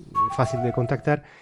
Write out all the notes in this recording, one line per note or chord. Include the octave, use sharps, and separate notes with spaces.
C#6
G5
E5
F#5
E5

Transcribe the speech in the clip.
fácil de contactar